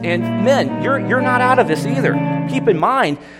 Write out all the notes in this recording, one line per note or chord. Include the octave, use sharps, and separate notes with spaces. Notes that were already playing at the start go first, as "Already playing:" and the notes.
Already playing: A#2 G3 A#3
E4
A#2 G3 B3 D#4
D4
C#3 E3 A3
D4